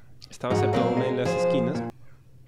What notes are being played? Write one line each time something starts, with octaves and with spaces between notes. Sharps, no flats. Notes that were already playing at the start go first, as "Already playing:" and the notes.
G#2 G#3 D#4 F#4 F#5 A#5
A#2 F#3 A#3 C4 A#4
G#3
B1 F3 G#4 C5
A#2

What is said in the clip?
Estaba cerca de una de las esquinas.